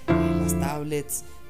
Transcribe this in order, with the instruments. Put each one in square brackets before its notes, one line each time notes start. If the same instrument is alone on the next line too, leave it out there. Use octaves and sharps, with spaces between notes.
[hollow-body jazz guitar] F2 D3 F3 [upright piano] E4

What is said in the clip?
eh, las tablets,